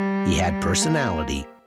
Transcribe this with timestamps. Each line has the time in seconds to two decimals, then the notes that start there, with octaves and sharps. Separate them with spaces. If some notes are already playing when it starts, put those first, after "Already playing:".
Already playing: G3
0.47 G3
0.82 A#3